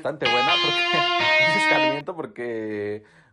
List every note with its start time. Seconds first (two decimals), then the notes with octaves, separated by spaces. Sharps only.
0.26 G#4
0.49 F4
1.20 D#4